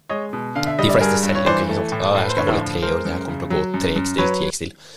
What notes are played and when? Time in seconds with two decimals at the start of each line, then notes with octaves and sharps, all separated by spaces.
0.09 G#3 C#5 D#5
0.33 B2
0.55 D3 F5
0.67 E5
0.79 G3 D#5
0.89 D5 E5
1.00 G2 G#4 A#4
1.23 G2
1.35 C#5
1.46 E3 C5 D5
1.69 A3
1.92 A2
2.15 A2
2.23 B4
2.30 C5
2.37 D3 B4 C#5
2.60 F3
2.82 G#3 A#4 C5
3.05 F#2
3.28 C#3
3.50 F#3
3.74 F#2
3.96 F#2
4.18 F#3 B4 C#5